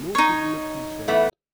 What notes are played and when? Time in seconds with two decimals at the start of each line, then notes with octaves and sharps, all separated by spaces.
0.15 D#4 C#5
1.08 E3 A3 B3